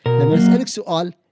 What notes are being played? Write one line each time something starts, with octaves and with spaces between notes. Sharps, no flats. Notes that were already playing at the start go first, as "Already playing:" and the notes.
B2 A#4
F#3 A#3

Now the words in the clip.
لما أسألك سؤال